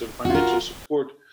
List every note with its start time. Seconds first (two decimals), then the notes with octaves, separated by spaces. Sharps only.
0.25 F#4
0.30 F4
0.34 A#4